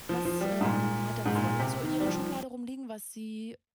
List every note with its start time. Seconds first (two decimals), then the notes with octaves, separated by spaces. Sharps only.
0.09 F3
0.25 F3
0.41 G3
0.61 G#2
0.65 A#2
1.25 G#2
1.35 A#2
1.59 C3
1.83 D#3
2.00 G3
2.07 F3